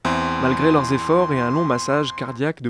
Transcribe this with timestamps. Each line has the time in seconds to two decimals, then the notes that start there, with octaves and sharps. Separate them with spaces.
0.05 E2 C4 E4 C6